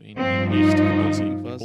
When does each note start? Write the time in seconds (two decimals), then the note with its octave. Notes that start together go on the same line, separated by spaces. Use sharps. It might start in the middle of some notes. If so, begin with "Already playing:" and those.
0.17 G2 F3 C4
0.52 D#4